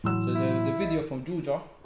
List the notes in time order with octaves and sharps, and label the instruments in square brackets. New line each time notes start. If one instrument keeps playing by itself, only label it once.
[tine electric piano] A2 C6 [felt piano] E3 F#3 E6
[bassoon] E4
[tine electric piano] B1 D#5 A6